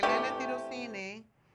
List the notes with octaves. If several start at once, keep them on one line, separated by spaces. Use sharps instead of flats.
C3 E3 G3 A3 G4